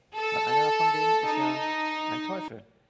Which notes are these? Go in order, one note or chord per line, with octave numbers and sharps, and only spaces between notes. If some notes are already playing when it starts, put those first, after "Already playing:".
A4
D#4